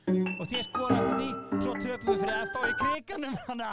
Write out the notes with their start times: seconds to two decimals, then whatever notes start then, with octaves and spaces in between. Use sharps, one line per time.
0.07 F#3
0.26 E7
0.54 F#7
0.75 D#6
0.89 C2
1.12 E6
1.52 G2
1.75 B6
2.07 G4
2.28 G6
2.63 F#6
2.80 C6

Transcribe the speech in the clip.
Og því að skora upp úr því Svo töpum við fyrir FH í kriganum Þannig